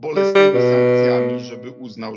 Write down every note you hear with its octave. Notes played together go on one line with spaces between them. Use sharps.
G3
G3
B2